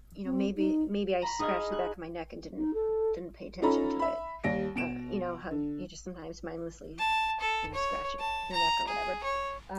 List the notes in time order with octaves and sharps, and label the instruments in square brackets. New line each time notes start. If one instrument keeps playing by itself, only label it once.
[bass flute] C4
D#4
[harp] A#5 B5
D#4 G#4 D#5 F6 G#6
F#6 G#6
[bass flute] D#4
A4
[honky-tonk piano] C#4 D#4 F4 A4 A#5 B5
E5 B5
D#2 G3 A#6 D7
B2 D7 E7
D3
[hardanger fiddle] A5
A4
C#5
A5
A#5
G#4
C#5